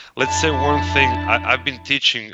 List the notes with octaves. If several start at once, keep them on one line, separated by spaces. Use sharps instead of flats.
F2 D4 E4 A5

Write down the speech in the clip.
Let's say one thing I, I've been teaching.